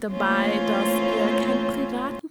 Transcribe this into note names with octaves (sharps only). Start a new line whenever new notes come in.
E3 A3 A#3 C4 C#4 F4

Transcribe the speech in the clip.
dabei, dass ihr kein privaten